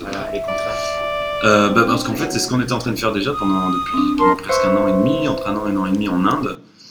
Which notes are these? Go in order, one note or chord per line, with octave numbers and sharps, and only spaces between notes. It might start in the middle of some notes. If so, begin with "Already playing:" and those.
E5
D5
C4
F#3
D#6
C4 D4
A#4 A5 C6
B4 C5 E5 C#6